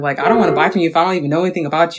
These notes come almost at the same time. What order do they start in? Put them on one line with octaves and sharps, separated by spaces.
A4 F5 G4 F#4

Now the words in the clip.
Like I don't want to buy from you if I don't even know anything about